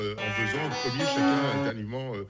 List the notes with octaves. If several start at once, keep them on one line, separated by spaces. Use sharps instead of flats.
G3
G#2
B3
C#4
B2
C#3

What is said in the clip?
en faisant premier chacun alternativement,